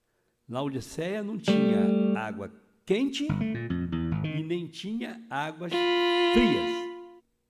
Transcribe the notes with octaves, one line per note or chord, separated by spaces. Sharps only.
G3 A3
G1
A3
A#2
F2
E2
G#1
D#3
F4 B5